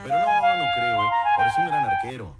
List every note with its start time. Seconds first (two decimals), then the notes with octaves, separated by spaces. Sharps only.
0.10 F5
0.26 G#5
0.42 F5
0.98 C6
1.11 A#5
1.25 G#5
1.38 G5
1.54 G5
1.70 G#5
1.86 G5